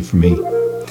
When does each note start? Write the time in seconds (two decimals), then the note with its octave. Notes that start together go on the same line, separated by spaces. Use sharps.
0.23 A4
0.30 F4
0.37 G4
0.44 F5
0.51 A#4